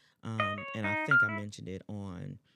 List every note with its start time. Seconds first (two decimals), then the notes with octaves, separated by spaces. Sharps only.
0.40 D#5
0.58 C#5
0.84 D#4
1.11 F6
1.29 E4